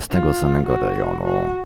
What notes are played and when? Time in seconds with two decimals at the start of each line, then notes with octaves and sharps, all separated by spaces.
0.10 F4
0.68 F#4
1.24 F#4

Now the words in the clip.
z tego samego rejonu.